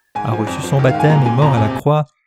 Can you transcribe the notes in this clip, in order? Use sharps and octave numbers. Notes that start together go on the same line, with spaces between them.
G#2 G#5
F3
F2
F3
D#3
F5
G#2
G#5
A#2 A#5
A#2 G#5
F2 A#5
C3 G#5